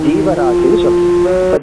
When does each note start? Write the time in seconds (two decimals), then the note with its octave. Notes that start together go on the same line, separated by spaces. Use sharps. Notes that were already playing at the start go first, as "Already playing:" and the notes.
Already playing: D#3
0.35 F3
0.80 F3
1.25 F#3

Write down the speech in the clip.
ஜீவராசின்னு சொல்றோம். இப்ப